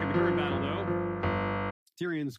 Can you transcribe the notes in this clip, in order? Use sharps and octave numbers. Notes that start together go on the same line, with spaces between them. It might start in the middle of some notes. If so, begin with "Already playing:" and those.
Already playing: G1
F3
G1
F3
G1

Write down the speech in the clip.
in the current battle, though, Tyrion's